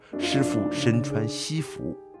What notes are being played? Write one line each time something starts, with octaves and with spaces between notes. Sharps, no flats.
F#2 D4
F4
F3 D4
D2
C#3